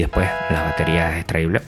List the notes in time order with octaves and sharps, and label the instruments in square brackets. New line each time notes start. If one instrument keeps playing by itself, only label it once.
[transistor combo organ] B4 E5 F5 G#5